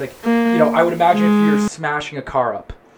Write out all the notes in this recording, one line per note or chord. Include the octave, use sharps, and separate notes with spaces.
A#3
G#3